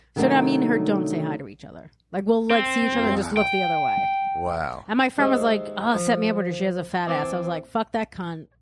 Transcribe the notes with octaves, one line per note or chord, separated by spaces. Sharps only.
C3 D#3 F#3 A3 D4 D#4
C4
G5
D#2 G#3 C5 E5
F3
E3 C4 C5 G#5 A5 D6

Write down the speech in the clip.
So now me and her don't say hi to each other. Like we'll like see each other and just Wow. look the other way. Wow. And my friend was like, "Oh, set me up with her. She has a fat ass." I was like, "Fuck that cunt.